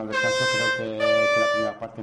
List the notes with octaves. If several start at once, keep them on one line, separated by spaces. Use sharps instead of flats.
C5
D5